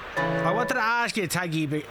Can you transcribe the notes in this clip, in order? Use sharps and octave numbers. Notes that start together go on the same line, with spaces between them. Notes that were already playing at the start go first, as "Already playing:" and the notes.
C#3 E3 A3 C#5 A6